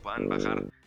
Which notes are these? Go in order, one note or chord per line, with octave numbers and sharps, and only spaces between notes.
G1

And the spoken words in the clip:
puedan bajar